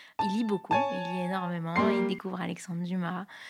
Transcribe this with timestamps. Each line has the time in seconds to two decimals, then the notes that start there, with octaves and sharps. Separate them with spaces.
0.19 A5
0.71 C#5 G#5 A5
1.76 G3 A#3 C6 C7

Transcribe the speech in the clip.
Il lit beaucoup, il lit énormément, il découvre Alexandre Dumas.